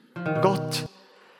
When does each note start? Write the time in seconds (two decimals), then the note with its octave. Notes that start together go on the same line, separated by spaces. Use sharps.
0.16 F3
0.26 D#3
0.35 B2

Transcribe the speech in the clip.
Gott,